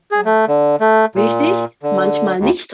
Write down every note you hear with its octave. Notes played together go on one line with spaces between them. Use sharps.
G#4
A3
D3
A3
A#2
D3
D#2